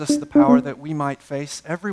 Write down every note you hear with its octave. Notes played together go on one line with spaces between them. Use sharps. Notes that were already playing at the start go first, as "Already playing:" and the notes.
D4
D4
B3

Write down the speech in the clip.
us the power that we might face every